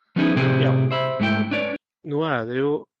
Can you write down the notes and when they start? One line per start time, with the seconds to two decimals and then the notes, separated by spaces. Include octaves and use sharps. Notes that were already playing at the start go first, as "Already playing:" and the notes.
0.16 F3 B3 C#4 D#4 E4 G#4
0.36 A2 C3 C4 E4 G4 G#4
0.91 C5 E5 B5
1.20 G#2 A3 E4 G5
1.51 D4 B4 C#5 D5